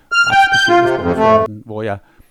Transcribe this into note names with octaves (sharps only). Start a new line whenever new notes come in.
F6
G5
G6
F4
C3
F2
A3